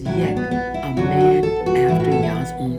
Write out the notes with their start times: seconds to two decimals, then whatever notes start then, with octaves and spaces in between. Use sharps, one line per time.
0.05 A2 F#3 E4
0.21 D4
0.37 B3
0.51 B3
0.74 E4
0.97 F#2 D3 F#3 F#4
1.20 F#4
1.43 A4
1.66 F#4
1.88 A2 E3 E4
2.00 F#4
2.12 A4
2.23 E4
2.35 B3